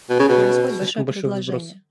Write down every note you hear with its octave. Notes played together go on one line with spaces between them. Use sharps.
B2
C#3
B2